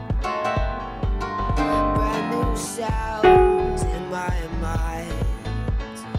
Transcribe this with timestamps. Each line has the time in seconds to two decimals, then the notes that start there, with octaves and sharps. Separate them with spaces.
0.24 G#3 F4 F#4 A4
0.44 F#4 G4 A#4 E5 F#5
1.21 F4 F#4 A#4
1.57 D3 A#3 C4 D#4 C5
2.13 F2 F4 A#4 G#5
3.23 F#4 G#4 F#5